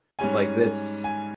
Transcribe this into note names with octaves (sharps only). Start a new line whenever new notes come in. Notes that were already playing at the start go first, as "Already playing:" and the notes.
G#2 G3 C#4 G#5
G#5